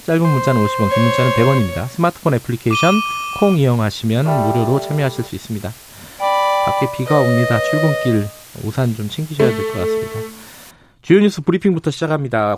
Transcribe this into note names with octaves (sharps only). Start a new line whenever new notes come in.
C5
C#5
D6 D#7 G7
G3 A3 D5
D5 G5 B5
B4 C#5 D#5
A3